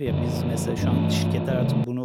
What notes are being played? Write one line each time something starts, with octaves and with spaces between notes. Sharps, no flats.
F#2 D3 F3
G2 E3 A3 D4
C3 D#3 F#3 A3